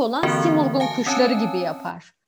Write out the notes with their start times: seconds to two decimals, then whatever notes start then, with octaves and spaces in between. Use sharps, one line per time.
0.23 D3 E3 A#3 C4 F#4 A#4
0.80 F5 G#5 A5
1.06 C4 C#4 C#5 G#5 A5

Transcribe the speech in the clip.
olan simurgun kuşları gibi yapar.